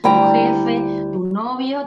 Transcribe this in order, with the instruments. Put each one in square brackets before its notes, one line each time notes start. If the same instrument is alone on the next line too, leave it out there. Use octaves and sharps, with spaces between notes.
[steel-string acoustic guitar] D2 G3 E4 G5 A#5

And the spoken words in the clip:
tu jefe, tu novio